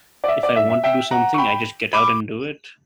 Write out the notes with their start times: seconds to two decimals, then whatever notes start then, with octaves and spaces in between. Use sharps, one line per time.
0.24 D5
0.28 E5
0.43 D5
0.56 E5
0.70 E5
0.84 E5 G5
1.11 F#5 A#5
1.34 C#6
1.38 G5 B5
1.93 B5 D6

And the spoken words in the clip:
if I want to do something I just get out and do it.